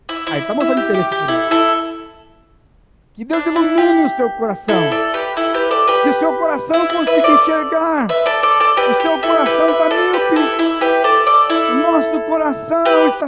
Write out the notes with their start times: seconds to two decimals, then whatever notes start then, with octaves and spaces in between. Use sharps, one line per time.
0.09 E4
0.27 E4
0.60 E4
0.77 G4
0.94 G4
1.12 G4
1.28 E4 A4
1.51 E4 A4
3.33 D4
3.56 E4
3.78 G4
4.68 E4 A4
4.92 A4 D5
5.14 G4 B4
5.37 E4 A4
5.54 G4 B4
5.70 A4 D5
5.87 G4 B4
6.73 E4
6.90 E4
7.07 B4 E5
7.20 B4
7.24 A4 D5
8.09 B4 E5
8.26 A4 D5
8.43 A4 D5
8.60 A4 D5
8.77 G4 B4
9.00 G4
9.23 E4 A4
9.46 G4 B4
9.68 B4 E5
9.91 A4 D5
10.13 G4 B4
10.36 E4 A4
10.59 E4
10.81 G4 B4
11.04 A4 D5
11.26 A4 D5
11.50 E4 A4
12.85 G4 B4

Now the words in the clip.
Aí ele está mostrando interesse por eles. Que Deus ilumine o seu coração. Que o seu coração consiga enxergar. O seu coração está míope. O nosso coração está